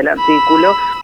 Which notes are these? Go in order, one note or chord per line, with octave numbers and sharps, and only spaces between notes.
B5 E6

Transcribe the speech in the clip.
el artículo